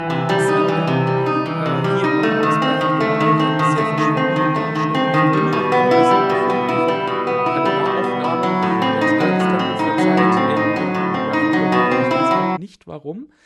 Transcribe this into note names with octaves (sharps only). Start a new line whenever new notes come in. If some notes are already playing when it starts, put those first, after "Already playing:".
Already playing: E3
C3
G3
D#4
E3
C3
G3
D#4
E3
C3
G3
D#4
A3
D#3
C4
D#3
A3
D#3
C4
D#3
A3
D#3
C4
D#3
A3
D#3
C4
D#3
G3
B2
B3
E4
G3
B2
B3
E4
G3
B2
B3
E4
G3
B2
B3
E4
F#3
A2
C4
D#4
F#3
A2
C4
D#4
F#3
A2
C4
D#4
F#3
A2
C4
D#4
F#3
B2
C4
E4
F#3